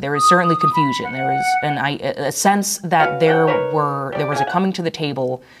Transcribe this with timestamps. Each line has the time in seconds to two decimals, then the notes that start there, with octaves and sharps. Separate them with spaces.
0.14 D#6
0.73 B5
1.03 F#5
3.00 C#4 F#4 B4 F5
3.26 C3 D4 F#5 G5
3.47 D#4 A#4 B4 C#5
4.12 G3 D5
4.32 C#3 G#4 G#5
4.47 F#5